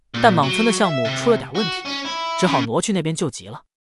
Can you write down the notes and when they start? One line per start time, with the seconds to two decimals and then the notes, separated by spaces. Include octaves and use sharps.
0.14 A#2
0.43 F#3
0.84 E5
1.05 C3
1.56 F#4
1.86 C#4
2.06 E4
2.47 C#3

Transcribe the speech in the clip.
但莽村的项目出了点问题，只好挪去那边救急了。”